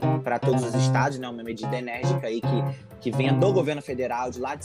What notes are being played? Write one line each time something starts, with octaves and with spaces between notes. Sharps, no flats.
C3 D#3
C#3
C3
A#2
C3
C#3
C#3 F3
C#3 F3
C#3
C3 D#3